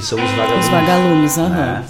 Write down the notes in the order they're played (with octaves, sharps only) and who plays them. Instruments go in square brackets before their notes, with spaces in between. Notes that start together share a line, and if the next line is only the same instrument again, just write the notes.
[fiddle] C4 B4